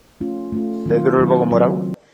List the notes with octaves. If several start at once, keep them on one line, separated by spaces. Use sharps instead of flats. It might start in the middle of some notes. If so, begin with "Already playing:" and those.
A3 C#4 F4
A3 C#4 F4
D#3 F#3 C4 F4
D#3 F#3 C4 F4
C#3 F#3 C4